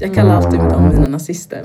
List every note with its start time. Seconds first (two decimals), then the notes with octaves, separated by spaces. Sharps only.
0.16 G#2
0.38 F2
0.58 E2
0.77 F2
0.92 G#1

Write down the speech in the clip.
Jag Mm. kallar alltid dem mina nazister.